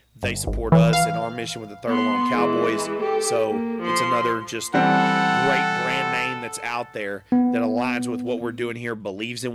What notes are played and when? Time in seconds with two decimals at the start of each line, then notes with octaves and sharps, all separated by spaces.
0.23 G1
0.47 G#1
0.72 E3
0.93 F5
1.88 B3 C6
2.34 E3 G#3
3.02 G4 A4
3.48 A#3
3.82 F3 C6
4.74 E3 G3 C4 A4 F#5
7.32 B3